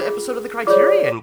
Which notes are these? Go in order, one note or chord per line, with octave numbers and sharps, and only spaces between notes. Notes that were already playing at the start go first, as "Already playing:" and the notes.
Already playing: C#4 F4 G#4
F4 G#4 C#5 D5 D6
D5 D6